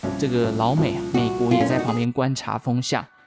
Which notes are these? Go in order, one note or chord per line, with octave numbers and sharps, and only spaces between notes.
C2 A#2 F3 C#4
C2 A#2 F3
C2 A#2 F3
C2 A#2 F3 F#4
F#2 F3 A#3 F4
C#4
D#4
F#4
G#4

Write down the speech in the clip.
这个老美，美国也在旁边观察风向。